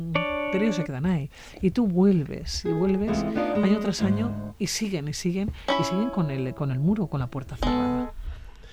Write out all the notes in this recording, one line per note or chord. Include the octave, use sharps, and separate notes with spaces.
D4 C#5 D5
G#4
C3 E3 G#3 A3 B3 F4
B3 D4 D#4 F4 D5
G#3 B3
D2 G#2 C5
C#4 E4 B5
G#3 B3 A4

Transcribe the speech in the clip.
pero ellos se quedan ahí. Y tú vuelves y vuelves año tras año y siguen y siguen y siguen con el, con el muro, con la puerta cerrada.